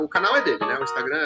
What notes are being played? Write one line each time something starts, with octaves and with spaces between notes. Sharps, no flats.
A#4 B4 D#5
G#3 G#4 C#5 A5 D6
F#4 A#4 A#5 D#6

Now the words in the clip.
o canal é dele, né? O Instagram,